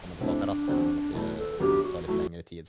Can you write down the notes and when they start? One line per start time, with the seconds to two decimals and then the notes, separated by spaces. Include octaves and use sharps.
0.20 B2 A3 C4 D4 E4
0.68 E2 D3 F#3 C4
1.13 B2 F#3 A3 E4
1.37 A4
1.60 F#2 D3 F#3 B3 G4
1.84 F#4
2.07 F#3 A3 E4 F#4